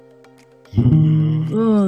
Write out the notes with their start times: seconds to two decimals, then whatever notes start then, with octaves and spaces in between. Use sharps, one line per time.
0.78 A#2
0.85 B2
0.92 D#3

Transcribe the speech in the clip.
うーん。